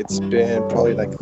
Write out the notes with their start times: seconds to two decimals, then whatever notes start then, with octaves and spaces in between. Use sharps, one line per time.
0.10 G2 E3 G3
0.56 A4 C#5
0.72 F#2 C#3 E3 G3 B4 D5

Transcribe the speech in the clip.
it's been probably like